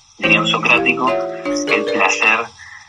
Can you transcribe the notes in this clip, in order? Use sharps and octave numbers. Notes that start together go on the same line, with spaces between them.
E3 A3 E4 C5
E4 G4 F5
F4 C#5 E5 F#5
D4 F4 C#5
G#4 A#4 D5 C#6 D6
A#4 B4 D5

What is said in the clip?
diría un socrático, el placer